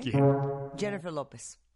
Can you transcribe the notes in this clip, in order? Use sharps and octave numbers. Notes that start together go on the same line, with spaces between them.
C#3